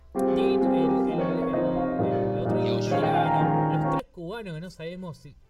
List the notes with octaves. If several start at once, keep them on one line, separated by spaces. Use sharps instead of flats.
G3 C4 F4 G4
G#4
G4
G#4
G3 C4 F4 G#4
G4 A#4
F3 C4 D#4
A#4 C#5
A#4 C#5
A#4 C#5
F3 C4 D#4 C5 D#5
C#5 F5
A#2 G3 A#3 D#4
A#2 G3 A#3 D#4
D#3 G#3 C#4 F4 C#5 F5
D#5 G5
F5 G#5
G5 A#5
D#3 G#3 C#4 F4
C#4 F4